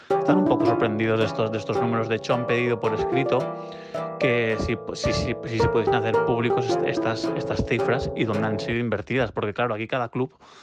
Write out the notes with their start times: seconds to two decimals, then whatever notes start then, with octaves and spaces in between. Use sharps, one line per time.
0.10 C#3 E3 G3 C#4 G4
0.28 D4
0.46 E4
0.60 E4
0.65 C#3 E3 G3 C#4 F4
1.20 C#3 E3 G3 C#4
1.73 C#3 E3 G3 C#4 G4
2.29 E3 G3 A#3 D5
2.48 C#5
2.66 A#4
2.84 E3 G3 A#3 A4
2.99 G4
3.12 F4
3.26 D5
3.39 E3 G3 A#3 E5
3.94 E3 G3 A#3 E5
4.22 D5
4.49 A2 E3 A#3
5.04 A2 E3 A#3 D5
5.59 A2 E3 A#3 A#4
5.87 G4
6.13 A2 E3 A#3 A#4
6.50 G4
6.69 F2 C#3 E3 F4
6.97 E4
7.24 F2 C#3 E3 E4
7.79 F2 C#3 E3 G4
8.33 F2 C#3 E3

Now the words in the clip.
están un poco sorprendidos de estos, de estos números. De hecho, han pedido por escrito que si, si, si, si se pueden hacer públicos estas, estas cifras y dónde han sido invertidas, porque claro, aquí cada club